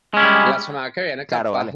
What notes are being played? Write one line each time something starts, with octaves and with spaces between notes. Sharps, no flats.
G3 G#3 C#4 E4